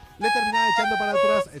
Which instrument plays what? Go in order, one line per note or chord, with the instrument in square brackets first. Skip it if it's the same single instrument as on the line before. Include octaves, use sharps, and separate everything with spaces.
[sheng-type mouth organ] G#5
A#5
F5
G5
C#5